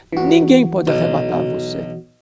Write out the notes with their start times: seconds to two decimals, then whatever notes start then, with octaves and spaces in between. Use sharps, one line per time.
0.12 E3 F#4
0.87 B1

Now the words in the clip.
ninguém pode arrebatar você.